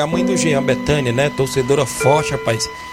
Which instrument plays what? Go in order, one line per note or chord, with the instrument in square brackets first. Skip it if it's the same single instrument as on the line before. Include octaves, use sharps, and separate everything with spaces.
[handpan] G3 B3 C5
[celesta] A4 F6 D7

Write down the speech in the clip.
É a mãe do Jean Betânia, né? Torcedora forte, rapaz.